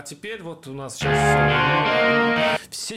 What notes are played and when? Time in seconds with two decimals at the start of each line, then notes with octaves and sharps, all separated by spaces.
1.02 D2 F4 G#4
1.49 D3 F#4 C5
1.86 A#3 D#5
2.37 D#3 A3